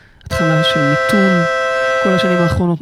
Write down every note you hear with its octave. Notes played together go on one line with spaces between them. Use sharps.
C5 E5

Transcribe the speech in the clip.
התחלה של מיתון. כל השנים האחרונות